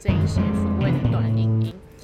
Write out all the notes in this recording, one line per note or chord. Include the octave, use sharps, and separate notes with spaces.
F#2 D#3 G#3
F2 G3 G#3
C3 E3 B3 D4
A2